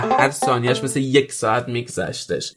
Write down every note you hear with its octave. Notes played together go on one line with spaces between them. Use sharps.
A3
C4
D4
C4
A3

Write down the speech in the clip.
هر ثانیهش مثل یک ساعت میگذشتش.